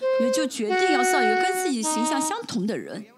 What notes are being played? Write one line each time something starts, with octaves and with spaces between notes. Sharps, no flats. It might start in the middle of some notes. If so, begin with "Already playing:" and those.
C5
F#4
D#4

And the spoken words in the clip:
也就决定要造一个跟自己形象相同的人。